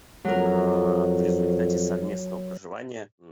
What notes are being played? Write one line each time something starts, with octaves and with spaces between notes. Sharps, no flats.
F2 F#3 A#4